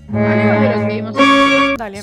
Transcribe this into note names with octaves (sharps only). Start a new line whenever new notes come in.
A2 G#3
C#4 C#5 D6